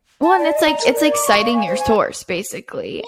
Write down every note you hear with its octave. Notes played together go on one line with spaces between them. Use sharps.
A5
D5
D#5
A#5
A#4
D5
D6
C#6
F5
G#5
C5
G#5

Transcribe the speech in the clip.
Well, and it's like it's like citing your source basically.